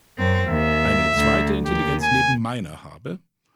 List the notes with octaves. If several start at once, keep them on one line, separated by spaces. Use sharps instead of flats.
F#2 C4
D#2 E5
D2
D#2 G4
G#5